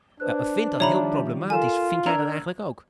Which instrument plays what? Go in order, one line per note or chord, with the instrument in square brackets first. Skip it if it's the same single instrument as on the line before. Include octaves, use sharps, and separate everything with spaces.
[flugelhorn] D4 [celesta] B4 C5 F#6
[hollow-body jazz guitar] D#3 F3 G3 [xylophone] C#5 A#5 B5 [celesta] E5
[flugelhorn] F4 [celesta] A4 A#4 E7 [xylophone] G#5
[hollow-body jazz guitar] D4 A#4 [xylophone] A#5 [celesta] E6 F6 G#6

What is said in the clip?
uh, vind dat heel problematisch. Vind jij dat eigenlijk ook?